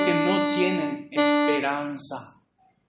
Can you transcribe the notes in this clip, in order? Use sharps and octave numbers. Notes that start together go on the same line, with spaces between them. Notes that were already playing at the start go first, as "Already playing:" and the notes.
Already playing: D4
D4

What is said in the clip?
que no tienen esperanza.